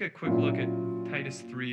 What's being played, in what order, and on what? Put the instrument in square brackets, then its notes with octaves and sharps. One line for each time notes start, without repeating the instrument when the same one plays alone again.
[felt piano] A#2 F#3 C#4 E4 F4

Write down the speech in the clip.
a quick look at Titus 3